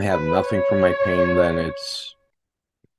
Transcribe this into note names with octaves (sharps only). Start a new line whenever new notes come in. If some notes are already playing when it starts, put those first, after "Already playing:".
B4
C#5